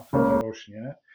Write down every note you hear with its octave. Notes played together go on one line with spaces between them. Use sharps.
C#2 C#3 A#3 C#4